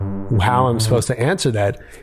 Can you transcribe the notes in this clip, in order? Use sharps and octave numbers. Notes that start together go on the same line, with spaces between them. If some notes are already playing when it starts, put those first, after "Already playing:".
Already playing: G2
A2